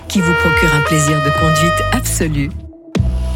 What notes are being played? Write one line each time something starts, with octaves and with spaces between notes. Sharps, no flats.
A#4
D#5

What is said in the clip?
qui vous procure un plaisir de conduite absolu.